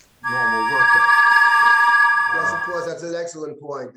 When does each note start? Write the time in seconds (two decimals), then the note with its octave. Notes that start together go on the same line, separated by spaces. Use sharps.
0.23 A#5 D6 G#6